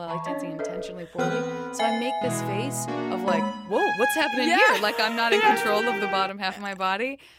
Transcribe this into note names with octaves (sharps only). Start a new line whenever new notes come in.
E3 E5 A5 C#6
C#4 D4 C#5 D#5
A4 B4 D#5 E5
E3 B3 C4 B4 F6
E5 G#5 C7
B2 E3 G#3
A#3 D4 F#4
G#3 B5
G#5
A#4
G4